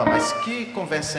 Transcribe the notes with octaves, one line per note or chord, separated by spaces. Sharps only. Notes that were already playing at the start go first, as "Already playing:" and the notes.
D#4
A#4
D5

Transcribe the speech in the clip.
Ah, mas que conversa